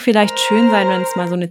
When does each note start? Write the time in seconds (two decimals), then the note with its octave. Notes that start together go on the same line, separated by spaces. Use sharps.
0.22 A#4 C5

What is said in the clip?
vielleicht schön sein, wenn es mal so eine